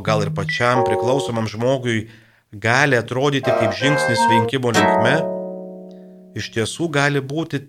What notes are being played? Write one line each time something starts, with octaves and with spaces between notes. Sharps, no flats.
D#3
B6
F#4 A#4 C#5 G5 A#5
A#2 G3 C4 F#4 D#5 E5
D#2 C5
A#3 A#5
F#3 A3 D#4 E4 E5